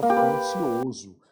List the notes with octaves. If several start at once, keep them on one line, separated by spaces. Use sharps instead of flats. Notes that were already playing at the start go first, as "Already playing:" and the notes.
A#3
G4
B4